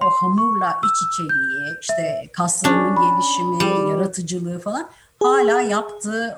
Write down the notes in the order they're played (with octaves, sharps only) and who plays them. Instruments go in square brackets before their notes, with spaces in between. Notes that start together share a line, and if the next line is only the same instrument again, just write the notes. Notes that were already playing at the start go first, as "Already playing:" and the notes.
[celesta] C6
C#6
E6
G6
E5
[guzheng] C#4 D4
[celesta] B5
[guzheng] G3
[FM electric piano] G#4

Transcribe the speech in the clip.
o hamurla iç içeliği, işte kaslarının gelişimi, yaratıcılığı falan hala yaptığı